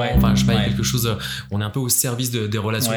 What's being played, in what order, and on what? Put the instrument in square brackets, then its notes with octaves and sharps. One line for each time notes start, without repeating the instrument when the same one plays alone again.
[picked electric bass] C2 G3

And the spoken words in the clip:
Ouais. Enfin, je sais pas, il y a quelque chose. On est un peu au service de- des relations Ouais.